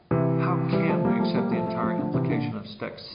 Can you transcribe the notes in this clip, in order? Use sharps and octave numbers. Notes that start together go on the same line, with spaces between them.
C3 E3
E3 G3
F3 A3
G3 A#3
F3 A3
G3 A#3
F3 A3
F3 A3
F3 A3
D3 F3
C3 E3
A#2 D3